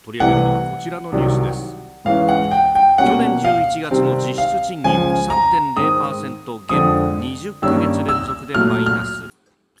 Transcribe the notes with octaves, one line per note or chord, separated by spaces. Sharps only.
C2 C3 E3 A3 F#5
C2 C3 D#3 F#3
G#2 E3 G#3 C#4 F5
F#5
G5
G5
B2 G3 A#3 C#4 F#5
F5
C3 D#3 G3 C4
F5
C#2 C#3 F3 G#5
A#5
G#2 D#3 G#3 C4 D#6
F2 D3 F3 G#3 D#6
G2 D#3 G3 A#3 C#4 E6
E6
A#2 F#3 A3 F6
F6